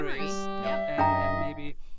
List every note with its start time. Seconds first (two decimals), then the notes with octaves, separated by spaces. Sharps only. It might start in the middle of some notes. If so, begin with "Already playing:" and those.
0.19 G3 G4
0.63 E5
0.98 F#2 D4 D#5 G5 A#5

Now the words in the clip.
memories Yep. Yep. and and maybe